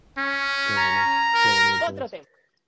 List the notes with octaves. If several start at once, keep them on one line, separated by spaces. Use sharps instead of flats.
C#4
A#5
A#4